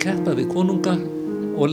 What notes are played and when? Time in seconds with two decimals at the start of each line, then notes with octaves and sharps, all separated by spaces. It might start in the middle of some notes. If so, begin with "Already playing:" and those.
Already playing: D#3
0.09 F3
0.68 D#3
0.97 D#3
1.27 G#3